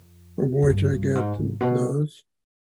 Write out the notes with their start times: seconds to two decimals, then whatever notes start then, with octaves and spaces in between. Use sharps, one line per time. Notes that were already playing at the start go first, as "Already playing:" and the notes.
Already playing: F2
0.62 F2
0.70 G2
0.93 G2
1.15 G#2
1.38 G#2
1.60 B2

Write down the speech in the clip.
from which I get those.